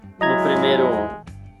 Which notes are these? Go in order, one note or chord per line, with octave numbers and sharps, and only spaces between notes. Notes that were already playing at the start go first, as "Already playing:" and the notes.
F#3 G#3 E4 D#5 A#5 G#6